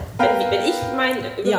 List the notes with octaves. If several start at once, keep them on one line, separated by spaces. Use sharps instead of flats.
B3 A#4 B4 F5 G5